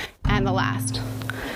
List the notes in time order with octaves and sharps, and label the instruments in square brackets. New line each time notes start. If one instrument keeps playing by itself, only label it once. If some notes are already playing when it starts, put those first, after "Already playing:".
[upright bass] A2 C3